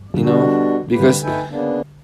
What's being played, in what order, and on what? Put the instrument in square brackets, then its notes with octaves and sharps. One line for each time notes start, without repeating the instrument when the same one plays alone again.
[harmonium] B2 D3 G3 D4 F#4
G3 A#3 G4 B4
A3 D#4 A4 B4 G5 G#5
C#3 A#3 B3 D4